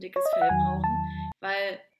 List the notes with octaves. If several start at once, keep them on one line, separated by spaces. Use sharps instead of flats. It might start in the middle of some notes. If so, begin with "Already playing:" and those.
C#5
D#5
E5
F#5
E2 D#3 F#3 G#5
A5